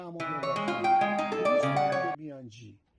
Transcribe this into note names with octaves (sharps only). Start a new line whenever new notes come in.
E3
C#5
G#3
F4
G5
G#3
D#4
A4
D5
C#3
F#5
C#5